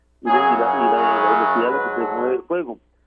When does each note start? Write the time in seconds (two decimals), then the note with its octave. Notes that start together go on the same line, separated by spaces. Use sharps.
0.25 F#2 C#3 F#3 G#4
0.59 G#4
0.94 F#2 C#3 F#3
1.63 G#2 F#3 B4
1.98 A4